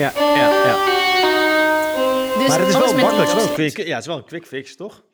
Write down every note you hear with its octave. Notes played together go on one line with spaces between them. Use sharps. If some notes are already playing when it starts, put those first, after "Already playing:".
D4
G4
F#4
D#4
C4
C4
D4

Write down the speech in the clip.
Ja, ja, ja. dus maar het is wel makkelijk. Het wel, een detox quick, ja, het is wel een quick fix, toch?